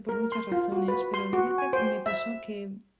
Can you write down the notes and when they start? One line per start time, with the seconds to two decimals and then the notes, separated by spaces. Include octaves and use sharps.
0.09 A#4
0.32 C6
0.52 F4
0.72 F#4
0.88 B4
1.14 C6
1.33 F#4
1.58 G#5
1.73 C5
2.06 E5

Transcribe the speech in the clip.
por muchas razones, pero de golpe me pasó que